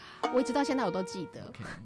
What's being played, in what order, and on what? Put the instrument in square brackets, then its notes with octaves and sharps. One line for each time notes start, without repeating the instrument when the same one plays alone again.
[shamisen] A#3 D#4 F#5 [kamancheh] A#4